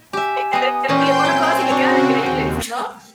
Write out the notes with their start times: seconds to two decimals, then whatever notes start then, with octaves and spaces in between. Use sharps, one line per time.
0.13 G4 E5 G#5
0.53 B3 D#5
0.88 A#2 E3 C#4 G5 C6 G6
1.25 F#3 C4
1.70 C#3 C4 D4 F#4 C#5
2.22 D#2 F3 G5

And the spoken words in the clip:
Le pone cosas y le quedan increíbles, ¿no?